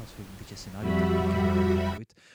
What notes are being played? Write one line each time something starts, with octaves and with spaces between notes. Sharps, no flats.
F2 G3 F#4 E5 B5